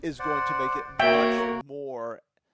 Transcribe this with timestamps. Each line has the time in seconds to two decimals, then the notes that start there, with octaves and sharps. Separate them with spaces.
0.19 C5 D5 F#5
0.99 A#3 F#4 C#5 E5 G5